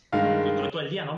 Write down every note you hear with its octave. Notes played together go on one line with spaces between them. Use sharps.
G2 D#3 G#3 F5